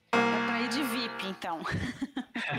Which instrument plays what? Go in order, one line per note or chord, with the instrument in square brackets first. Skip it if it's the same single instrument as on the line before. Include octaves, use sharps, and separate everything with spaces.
[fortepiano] C2 A#3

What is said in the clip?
Dá para ir de VIP, então.